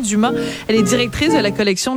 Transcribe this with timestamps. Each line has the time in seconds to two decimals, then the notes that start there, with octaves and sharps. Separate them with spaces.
0.25 C#3 F3 A#3 D#4 A#4
0.75 C3 F3 A#3 G#4
1.26 C3 F3 G#3 C#4 A4